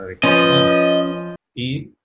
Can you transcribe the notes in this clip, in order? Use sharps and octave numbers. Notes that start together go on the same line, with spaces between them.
F3 C#4 B4 D#5